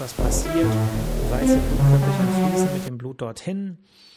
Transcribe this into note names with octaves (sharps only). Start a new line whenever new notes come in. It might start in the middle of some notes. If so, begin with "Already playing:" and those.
F1
E4
A2
D#1
C4
D#1
C#3
G3
F#3